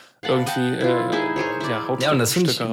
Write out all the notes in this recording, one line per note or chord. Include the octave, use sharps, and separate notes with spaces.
F5 F#5 A5 B5
D#5 F#5 G5 A5
E4 F4
D#4 E4 G#4 E5
G#4 A#4 C5 C#5
E4 D5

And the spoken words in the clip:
irgendwie äh, ja, Hautstücke Ja, und das finde ich, raus.